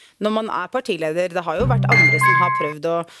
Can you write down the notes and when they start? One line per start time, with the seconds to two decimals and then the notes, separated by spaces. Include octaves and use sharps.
1.60 C3 G3
1.92 C7
2.21 C6 G#6 C#7